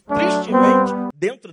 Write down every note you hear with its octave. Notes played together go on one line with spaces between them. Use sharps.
F#3 A3 D4
G3 B3 C4